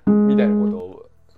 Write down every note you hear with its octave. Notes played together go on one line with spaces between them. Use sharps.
G#3